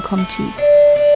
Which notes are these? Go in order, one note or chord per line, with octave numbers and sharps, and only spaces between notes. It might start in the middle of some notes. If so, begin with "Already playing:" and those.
Already playing: E5
A3
D4
D4